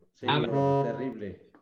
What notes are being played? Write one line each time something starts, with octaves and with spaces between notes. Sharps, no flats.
A2
D3
B2
F#2
C#3